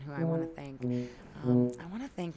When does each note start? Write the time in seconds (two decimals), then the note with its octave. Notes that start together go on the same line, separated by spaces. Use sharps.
0.18 E3
0.81 B2
1.44 B2